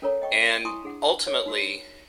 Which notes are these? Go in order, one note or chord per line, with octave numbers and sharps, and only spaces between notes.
C#4 A4 A#4 C#5 A#5
D#5 G5 C#6
E4 G#5 C6 C#6 D#6
D4 G#4 F#5
C#5
D#4 F#4 A#4